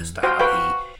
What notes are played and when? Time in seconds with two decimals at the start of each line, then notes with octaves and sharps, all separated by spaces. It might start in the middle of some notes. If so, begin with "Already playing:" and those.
0.23 F#4 C5 F5 G5
0.39 F#4 B4 F5 G5